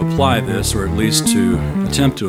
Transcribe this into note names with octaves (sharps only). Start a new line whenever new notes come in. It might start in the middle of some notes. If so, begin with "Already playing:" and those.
E3
F#2
C3
A2
D1
E2
D#3
A#3
D2
G3
D2